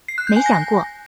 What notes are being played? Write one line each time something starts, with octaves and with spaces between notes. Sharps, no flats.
C7
F#6
G6
G#5
A#6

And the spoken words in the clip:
没想过。